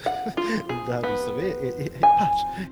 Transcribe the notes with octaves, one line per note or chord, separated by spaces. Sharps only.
F#5
F4
G#4
B3
G#5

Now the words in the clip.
daruj sobie. Patrz,